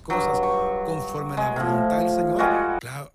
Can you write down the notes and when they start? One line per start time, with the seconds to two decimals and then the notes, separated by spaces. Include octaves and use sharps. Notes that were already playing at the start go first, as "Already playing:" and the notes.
0.10 G2 F#3
0.43 C#6
1.37 G#3
1.56 A2 F3
2.39 G3 G#3 F#4